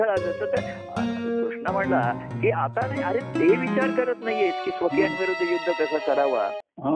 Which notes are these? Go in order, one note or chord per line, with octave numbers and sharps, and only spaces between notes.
C#5
F4
A#3
F2
C3
B1
A#2
G#2
C#4
B1
E4
F3
G#3
E4
F#4 D5
E5 A#5
G#4 D#5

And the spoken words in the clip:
आलं तर कृष्ण म्हणला की आता नाही अरे ते विचार करत नाहीयेत की स्वकीयांविरुद्ध युद्ध कसं करावा